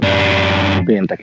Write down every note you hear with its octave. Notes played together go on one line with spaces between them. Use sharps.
F#2 D4